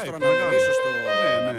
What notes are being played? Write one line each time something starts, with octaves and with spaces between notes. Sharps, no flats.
C5
C5
C5
D#5